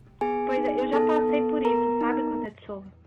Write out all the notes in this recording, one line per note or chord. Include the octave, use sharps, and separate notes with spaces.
B3 G#4 G#5
D#4
B3 A4 A5
B3
B3 A#4 A#5
D#4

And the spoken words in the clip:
Pois é, eu já passei por isso, sabe, Kuznetsova?